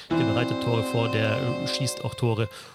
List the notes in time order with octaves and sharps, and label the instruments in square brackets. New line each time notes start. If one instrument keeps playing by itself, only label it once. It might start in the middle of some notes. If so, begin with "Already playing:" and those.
[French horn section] G#2 F#4 D5 [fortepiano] E3 [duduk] C4 [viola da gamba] C5